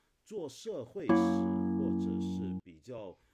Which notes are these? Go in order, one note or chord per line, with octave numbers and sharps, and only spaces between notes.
F#2 A#3 E4 C#5